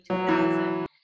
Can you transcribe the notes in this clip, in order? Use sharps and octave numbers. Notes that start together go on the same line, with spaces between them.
F#3
E3